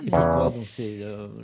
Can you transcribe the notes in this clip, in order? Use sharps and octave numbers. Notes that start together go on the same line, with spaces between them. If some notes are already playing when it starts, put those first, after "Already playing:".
E2 C#3 E3 C#5